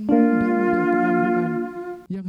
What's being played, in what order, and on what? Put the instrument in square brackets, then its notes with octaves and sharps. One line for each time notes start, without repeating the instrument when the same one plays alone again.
[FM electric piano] A#3 D4 [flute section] F4